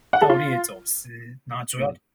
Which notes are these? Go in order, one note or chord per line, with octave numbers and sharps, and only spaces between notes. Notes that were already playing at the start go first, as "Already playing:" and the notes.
F#5
A4
F4